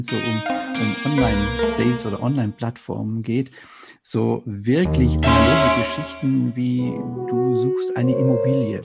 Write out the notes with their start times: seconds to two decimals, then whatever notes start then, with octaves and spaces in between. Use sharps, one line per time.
0.09 D#4
0.46 C4 F5
0.75 A#3
1.18 C2 B4
1.59 A3 A#4
4.85 D#2
5.24 C#4 C#5 E5 C6
6.79 E2 D3 E3 G#3 B3 B4
7.16 F#4
7.99 A#4 C5 C#5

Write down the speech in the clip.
es so um, um Online-Sales oder Online-Plattformen geht. So wirklich analoge Geschichten, wie du suchst eine Immobilie